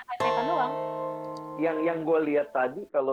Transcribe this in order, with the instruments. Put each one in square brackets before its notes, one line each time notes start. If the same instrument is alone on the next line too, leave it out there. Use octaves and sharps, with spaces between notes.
[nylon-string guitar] D#3 [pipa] A3 [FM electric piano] C5 C6